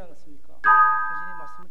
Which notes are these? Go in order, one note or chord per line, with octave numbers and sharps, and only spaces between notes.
A5 B5 D#6 G6 G#6